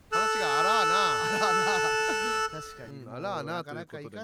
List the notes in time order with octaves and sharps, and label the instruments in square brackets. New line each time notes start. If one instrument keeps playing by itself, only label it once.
[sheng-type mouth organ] A4 E6 F#6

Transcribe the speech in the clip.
話があらあな。あらな。確かに、うんあらあななかなか行ということでね。